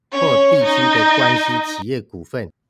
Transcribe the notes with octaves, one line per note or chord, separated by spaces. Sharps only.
C#4 C#5
D#4 D#5